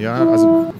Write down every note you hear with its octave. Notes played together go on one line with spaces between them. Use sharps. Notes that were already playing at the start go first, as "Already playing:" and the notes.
E4